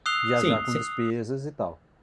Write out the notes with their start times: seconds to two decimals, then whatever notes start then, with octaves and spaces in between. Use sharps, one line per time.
0.06 D#6 E6 F#6 C7 F7 G7